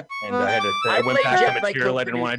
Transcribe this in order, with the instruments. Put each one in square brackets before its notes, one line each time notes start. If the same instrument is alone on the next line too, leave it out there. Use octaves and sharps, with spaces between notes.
[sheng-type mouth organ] C#6
B3
G5
D6
E6
C#6
C#5
F#4
G5